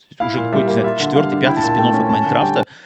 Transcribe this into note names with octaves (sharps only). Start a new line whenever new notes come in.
E4 F5
A#2
G3 E5
A#3
F4 E5
D3
G3 F5
D4
E4 G5
A5
A#2
A5
A3 G5
C#4
C#4 A5
D3
G3 G5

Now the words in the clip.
уже какой-то, не знаю, четвертый, пятый спин от Майнкрафта,